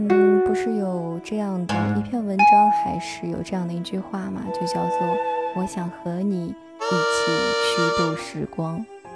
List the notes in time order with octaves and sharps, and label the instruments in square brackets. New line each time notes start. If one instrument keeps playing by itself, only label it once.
[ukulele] F#4
[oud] G#2
[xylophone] G#5
[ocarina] B4 [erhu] A5
[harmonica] A#4 D5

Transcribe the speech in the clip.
嗯，不是有这样的一篇文章，还是有这样的一句话嘛？就叫做“我想和你一起虚度时光”。